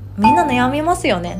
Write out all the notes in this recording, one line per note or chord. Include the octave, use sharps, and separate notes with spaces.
A5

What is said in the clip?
みんな悩みますよね。